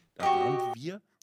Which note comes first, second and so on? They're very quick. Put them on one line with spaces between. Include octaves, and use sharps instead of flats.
D#5 G4 F#4